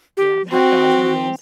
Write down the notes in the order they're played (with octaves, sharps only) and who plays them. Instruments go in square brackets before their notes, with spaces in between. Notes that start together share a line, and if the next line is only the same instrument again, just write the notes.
[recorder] G4
[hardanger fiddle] C4 G4 [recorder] F#4